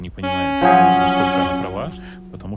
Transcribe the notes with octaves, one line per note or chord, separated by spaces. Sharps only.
C#4
F3 F#3 G#4